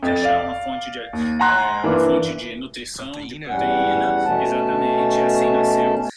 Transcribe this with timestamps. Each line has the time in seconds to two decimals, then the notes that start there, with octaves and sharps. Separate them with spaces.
0.03 F2 A6
0.23 D5 F5
1.13 D#2
1.40 F#5 G#5 A#5 C6 F#6
1.83 G2 E3 A#3 D4 E4
3.49 E2 G3 C#4 F#5
4.25 B2 A3 C#4 A5